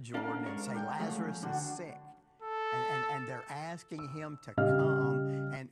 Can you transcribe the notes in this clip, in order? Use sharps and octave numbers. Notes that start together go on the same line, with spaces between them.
C#4 D4 A4 A#4 F5
G#3 C#5
D4 G5
G#2 F3 A3 C#4
D3 D4 F#4
A4
E6
C#3 G3 D#5 F5 F6